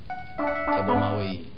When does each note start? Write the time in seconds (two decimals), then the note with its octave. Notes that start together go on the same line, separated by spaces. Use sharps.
0.10 F#5
0.38 D4 E5
0.47 F#5
0.55 E5
0.67 D4
0.88 B3
0.96 D4